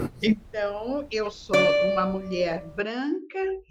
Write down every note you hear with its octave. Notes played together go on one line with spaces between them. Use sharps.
D5